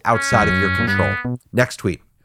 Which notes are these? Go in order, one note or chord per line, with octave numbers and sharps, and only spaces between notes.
C#4
G2
E2
F#2
A#2
G2 B3
B2